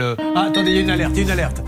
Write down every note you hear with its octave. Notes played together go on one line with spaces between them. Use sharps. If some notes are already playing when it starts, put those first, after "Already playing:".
D#4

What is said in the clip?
euh, Ah, attendez, il y a une alerte, il y a une alerte.